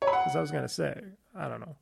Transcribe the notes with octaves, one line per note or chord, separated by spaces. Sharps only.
C#5
B5
F#5